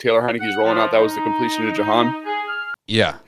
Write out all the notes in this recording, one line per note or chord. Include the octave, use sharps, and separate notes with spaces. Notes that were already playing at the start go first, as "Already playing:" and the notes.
F#5
F3
D#4
G#4
F6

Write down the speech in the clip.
Taylor Heinicke's rolling out. That was the completion to Jahan. Yeah.